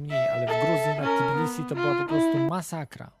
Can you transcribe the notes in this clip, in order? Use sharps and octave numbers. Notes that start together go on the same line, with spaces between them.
E5
A4 E5
C#4 A#4
B3
F4
E4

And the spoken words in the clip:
mniej, ale w Gruzji nad Tbilisi to była po prostu masakra.